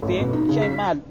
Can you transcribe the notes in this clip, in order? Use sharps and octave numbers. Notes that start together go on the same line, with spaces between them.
A1
B2
D#4
C#3
B6